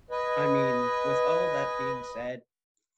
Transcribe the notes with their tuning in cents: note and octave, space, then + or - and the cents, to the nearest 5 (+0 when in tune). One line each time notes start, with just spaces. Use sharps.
B4 +0 D#5 +0 G#5 -10